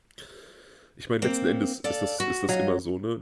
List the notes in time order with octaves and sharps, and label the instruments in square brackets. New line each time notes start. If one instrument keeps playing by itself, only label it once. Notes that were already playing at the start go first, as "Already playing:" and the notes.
[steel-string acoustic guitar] A#3 C4
A4 D5 F5
F#4
[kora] F#3 [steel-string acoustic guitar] D#5 F5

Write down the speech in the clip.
Ich meine, letzten Endes ist das, ist das immer so, ne?